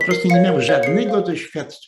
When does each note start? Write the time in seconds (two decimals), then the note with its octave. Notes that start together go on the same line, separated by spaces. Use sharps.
0.01 B6
0.11 A#4 C7
0.30 C#5 F5 C#7
0.49 A#4
0.69 C#5 F5
0.83 C#7
0.87 G#4 C7
1.06 C5 F5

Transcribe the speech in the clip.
prostu nie miał żadnego doświadczenia.